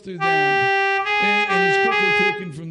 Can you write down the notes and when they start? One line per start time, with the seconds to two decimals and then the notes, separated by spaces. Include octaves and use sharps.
0.20 G4
1.05 G#4
1.48 G4
1.91 G#4